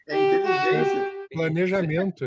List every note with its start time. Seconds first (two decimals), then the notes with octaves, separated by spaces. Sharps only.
0.12 G4
0.45 F#4
0.79 G4